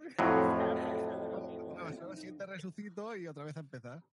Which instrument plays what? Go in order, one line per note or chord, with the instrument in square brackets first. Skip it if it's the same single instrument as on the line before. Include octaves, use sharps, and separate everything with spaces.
[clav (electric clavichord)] F2 A2 F#3